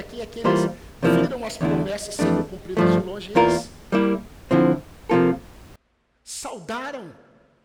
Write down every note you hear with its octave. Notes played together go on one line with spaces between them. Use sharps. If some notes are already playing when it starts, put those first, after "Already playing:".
E3 G3 A#3 F4 C5
E2 C3 F3 A#3 E4
E2 D3 A3 E4
F2 E3 A3 D4
G2 F3 A3
E2 E3 A#3 F4 A#4
G3 A#3 E4
D3 F3 C4 E4
C3 F3 A#3 F4 A4